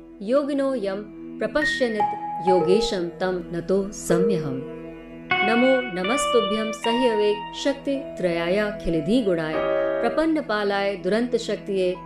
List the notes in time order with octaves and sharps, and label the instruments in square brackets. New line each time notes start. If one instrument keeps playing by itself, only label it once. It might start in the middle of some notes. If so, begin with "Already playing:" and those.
[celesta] A#6
G#5
G#5
A#4
[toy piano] A#4
[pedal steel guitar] F#4
D5
A#5
[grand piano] C#4 E4 G4 C#5 D#5